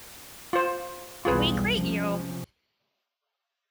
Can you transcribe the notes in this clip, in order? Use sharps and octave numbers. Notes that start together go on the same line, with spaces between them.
F4 C5
B1 E2 G3 F4 G#4 B4
C3 F3 C#4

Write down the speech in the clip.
we greet you.